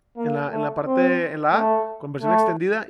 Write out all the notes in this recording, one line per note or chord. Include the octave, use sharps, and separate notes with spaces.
A#3
A3
C4
A3
A3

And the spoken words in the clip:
En la, en la parte. En la A, con versión extendida.